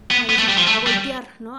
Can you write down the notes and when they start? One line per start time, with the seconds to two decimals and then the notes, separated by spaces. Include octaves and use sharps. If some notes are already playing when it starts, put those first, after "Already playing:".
0.10 B3
0.29 B3
0.38 A3
0.48 G3
0.57 F3
0.67 A3
0.86 G3